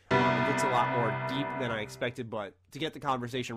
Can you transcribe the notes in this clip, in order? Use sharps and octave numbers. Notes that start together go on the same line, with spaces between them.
C2 G3 B3